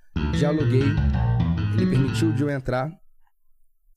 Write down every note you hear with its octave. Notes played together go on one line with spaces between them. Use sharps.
D2
E3
A#2
G#2
C#2
A#1
E2
G#2
F#3
C3
A2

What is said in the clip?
dialoguei, ele permitiu de eu entrar.